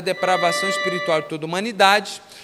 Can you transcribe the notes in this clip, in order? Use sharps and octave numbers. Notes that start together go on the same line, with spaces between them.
D5 B6